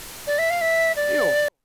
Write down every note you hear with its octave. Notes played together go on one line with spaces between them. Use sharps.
D5
E5
F5
E5
D5